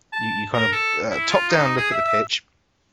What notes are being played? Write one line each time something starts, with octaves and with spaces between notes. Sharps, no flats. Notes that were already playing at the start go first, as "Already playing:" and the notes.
A5
A#4
A4
E4
F4
D#4
G#4
E5
E5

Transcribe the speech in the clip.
you, you kind of uh, top down look at the pitch,